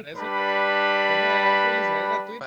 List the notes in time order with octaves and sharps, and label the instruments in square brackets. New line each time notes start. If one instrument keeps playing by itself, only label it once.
[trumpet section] G3 D4 B4 B5